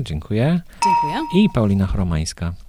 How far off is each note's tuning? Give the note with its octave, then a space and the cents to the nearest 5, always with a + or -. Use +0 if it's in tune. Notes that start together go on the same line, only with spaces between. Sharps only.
A#5 +15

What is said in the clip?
Dziękuję. Dziękuję. I Paulina Chromańska.